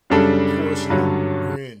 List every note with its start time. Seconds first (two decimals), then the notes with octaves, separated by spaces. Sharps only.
0.10 F#2 C#3 G3 D4 A4
0.90 G2 D3 F#3 C#4